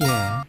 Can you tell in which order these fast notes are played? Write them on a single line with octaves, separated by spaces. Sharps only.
F5 A#5 D6